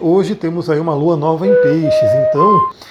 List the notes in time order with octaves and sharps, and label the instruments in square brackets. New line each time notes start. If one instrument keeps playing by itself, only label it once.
[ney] B4
D#5
C6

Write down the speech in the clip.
Hoje temos aí uma lua nova em peixes, então,